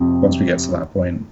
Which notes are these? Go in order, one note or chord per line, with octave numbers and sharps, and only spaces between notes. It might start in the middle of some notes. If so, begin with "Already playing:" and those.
Already playing: F2 C3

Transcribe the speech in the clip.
once we get to that point.